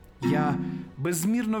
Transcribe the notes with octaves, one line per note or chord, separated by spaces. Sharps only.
D#3 F#3 B3 C4 F4 A#5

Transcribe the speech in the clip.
Я безмірно